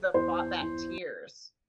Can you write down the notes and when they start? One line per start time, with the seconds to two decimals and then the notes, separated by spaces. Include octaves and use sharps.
0.14 E2 C5
0.61 E2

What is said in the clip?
the fought back tears